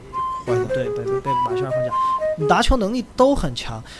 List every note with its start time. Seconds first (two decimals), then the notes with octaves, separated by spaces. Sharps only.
0.14 C6
0.47 F#4
0.69 C5
0.84 G#4
1.04 G4
1.26 B5
1.49 F#4
1.70 D#5
1.90 C6
2.20 D#5
2.40 G#4